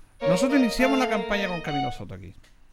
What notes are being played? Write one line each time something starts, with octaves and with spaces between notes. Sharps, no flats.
A#3 C#5
A#3 D#5
A3 F5
A#3
D#5
F#5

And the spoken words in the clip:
Nosotros iniciamos la campaña con Camilo Soto aquí.